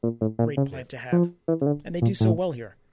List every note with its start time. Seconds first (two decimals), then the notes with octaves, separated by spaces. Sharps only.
0.03 A#2
0.21 A2
0.39 A#2
0.57 C#3
1.12 F3
1.48 E3
1.61 C#3
1.66 D3
2.02 A#2
2.20 A2